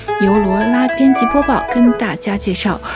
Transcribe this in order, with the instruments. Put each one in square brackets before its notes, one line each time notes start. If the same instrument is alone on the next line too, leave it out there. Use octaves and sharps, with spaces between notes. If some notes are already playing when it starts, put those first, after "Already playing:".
[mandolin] G#4 [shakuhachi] G#5
[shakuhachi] A5
[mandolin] E4
[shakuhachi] A5
[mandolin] E4
[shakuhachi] A5
G#5
[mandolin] E4 [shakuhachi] E5
[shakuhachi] F#5
[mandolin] D5
[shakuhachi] G#5
[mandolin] E4
[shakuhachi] G#5
[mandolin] B4 [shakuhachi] E5 F#5
[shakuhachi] G#4